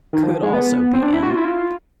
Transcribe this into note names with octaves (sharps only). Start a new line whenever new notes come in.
D#3
F3
G#3
B3
C4
D4
E4
F#4
F4
E4
F4